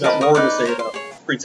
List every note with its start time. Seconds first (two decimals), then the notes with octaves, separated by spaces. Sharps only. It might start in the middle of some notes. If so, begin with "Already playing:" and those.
0.04 A#4 D#5 A5 B5
0.21 A#4 C#6 D#6
0.35 D#4 B4 D5
0.65 A#4 C5 C#5
0.79 C6
0.94 G#4 C#5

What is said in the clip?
got uh, more to say about Prince